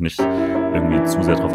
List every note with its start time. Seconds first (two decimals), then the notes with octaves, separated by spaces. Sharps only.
0.19 F#2 G4
0.38 E4
0.55 F#2 E4
0.74 D4
0.91 E3 E4
1.28 F#2 E4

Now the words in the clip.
nicht irgendwie zu sehr drauf